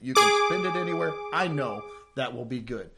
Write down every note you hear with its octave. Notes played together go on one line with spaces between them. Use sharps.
G#4 D6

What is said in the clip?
You can spend it anywhere. I know that will be good.